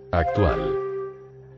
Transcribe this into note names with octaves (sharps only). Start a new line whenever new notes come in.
F5
C5
G#4
G4
G4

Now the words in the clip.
actual.